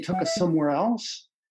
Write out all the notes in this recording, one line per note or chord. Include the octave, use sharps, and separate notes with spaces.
F#3 F#5
E5
G#3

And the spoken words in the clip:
took us somewhere else,